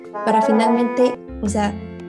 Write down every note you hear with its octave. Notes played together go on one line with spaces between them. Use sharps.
G#3
A3
C#4
B3
A3
B3
B3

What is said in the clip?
para finalmente, o sea,